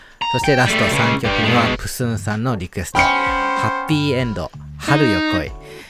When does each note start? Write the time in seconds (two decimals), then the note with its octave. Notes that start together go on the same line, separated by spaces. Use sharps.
0.22 A#5
0.44 G5
0.66 G3 A3
0.91 C#2 C#3
1.24 G2 G4
1.43 B2 G#3
2.95 B3 C#4 C5 G5 B5 F6 C#7
4.88 D#4